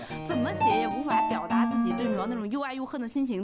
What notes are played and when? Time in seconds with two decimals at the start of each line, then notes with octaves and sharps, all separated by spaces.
0.10 D#3 G5
0.29 G2 D#5
0.49 F#3
0.60 A5
0.69 D#4 G5
0.91 D#4
1.10 A3 A5
1.30 A3
1.50 A#3 A5
1.71 A#3
1.90 F#3 G5
1.98 A#4
2.04 C5
2.11 F#3
2.17 A4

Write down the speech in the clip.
怎么写也无法表达自己对女王那种又爱又恨的心情。